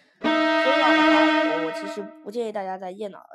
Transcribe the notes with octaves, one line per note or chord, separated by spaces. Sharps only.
D#4 E5